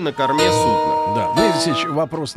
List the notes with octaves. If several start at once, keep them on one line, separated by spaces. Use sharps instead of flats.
A#5
D#4 A#4 B4
E3 E4 D5
D#6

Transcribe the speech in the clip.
на корме судна. Да, Дмитрий Алексеевич, вопрос